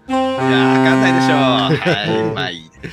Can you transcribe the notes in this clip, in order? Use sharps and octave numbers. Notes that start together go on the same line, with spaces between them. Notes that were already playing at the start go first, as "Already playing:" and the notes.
C4
C3
A2